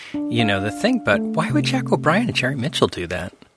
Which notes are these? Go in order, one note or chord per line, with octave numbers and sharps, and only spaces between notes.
D4
F5
A3
C3